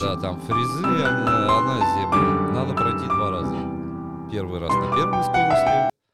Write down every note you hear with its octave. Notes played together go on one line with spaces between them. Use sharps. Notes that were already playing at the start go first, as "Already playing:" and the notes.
Already playing: E2 D3 G3 C4 D6
D6
C3 G3 B3 E6
F#6
E6
C6
A5
F#2 D3 G3 D6
E6
D6
E2 C3 E3 G3
B2 G3 B3 C6
D6
G5
F#5
E5
G5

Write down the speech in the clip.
да, там фрезы, она, она землю. Надо пройти два раза. Первый раз на первой скорости,